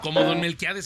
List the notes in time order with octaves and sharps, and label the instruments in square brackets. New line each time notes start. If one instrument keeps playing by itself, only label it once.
[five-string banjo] D#3 A#3 F4 C#5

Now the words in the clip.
Como don Melquiades